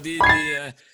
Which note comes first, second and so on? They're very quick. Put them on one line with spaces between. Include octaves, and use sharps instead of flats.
B5 G#6 C7 A6